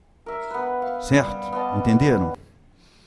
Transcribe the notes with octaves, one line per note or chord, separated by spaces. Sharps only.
A#4 E5
B3 B4
F5
G3
B3 D5 D#5 A5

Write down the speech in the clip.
Certo? Entenderam?